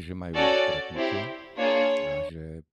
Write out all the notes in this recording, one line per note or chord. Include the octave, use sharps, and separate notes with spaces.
C#4 F#4 A4 D5
C4 E4 G4
A#3 D4 F4 G#4 C#5